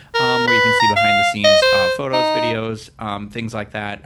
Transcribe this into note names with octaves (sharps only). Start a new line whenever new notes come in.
A#4
B4
A#5
F5
D#5
C5
D#4